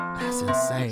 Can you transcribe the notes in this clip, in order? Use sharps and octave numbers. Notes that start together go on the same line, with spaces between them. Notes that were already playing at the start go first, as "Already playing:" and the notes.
Already playing: F2
B3
C3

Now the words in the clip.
That's insane.